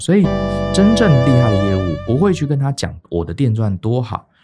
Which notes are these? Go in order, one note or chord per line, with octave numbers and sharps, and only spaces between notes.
F#1 E3 G3 D5